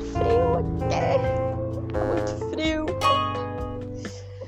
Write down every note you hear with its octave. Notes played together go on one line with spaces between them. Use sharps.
E2 G2 A#2 F4
A#1 C4
C#6
G#2
G#4 D#5 C#6